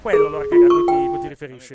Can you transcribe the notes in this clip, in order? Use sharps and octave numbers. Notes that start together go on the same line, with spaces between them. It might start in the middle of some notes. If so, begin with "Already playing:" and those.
G#4
F4
C#6
G5